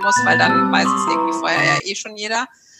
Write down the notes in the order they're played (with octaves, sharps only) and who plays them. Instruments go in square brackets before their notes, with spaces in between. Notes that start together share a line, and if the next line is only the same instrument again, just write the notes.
[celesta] B5 F#6
[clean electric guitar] A#2 B3 [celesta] A6
[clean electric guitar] G3 C4 [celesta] A5 E6
[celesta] C6 C#6 D#6
[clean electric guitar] E4 B4 [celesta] A#5
[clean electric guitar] D3 [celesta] D6 A#6 B6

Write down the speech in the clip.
muss, weil dann weiß es irgendwie vorher ja eh schon jeder.